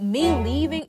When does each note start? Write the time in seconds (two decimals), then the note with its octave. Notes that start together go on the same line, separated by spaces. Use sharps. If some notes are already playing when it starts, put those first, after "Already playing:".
0.17 E2 F#3 A3
0.62 F#3 A3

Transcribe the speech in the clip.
me leaving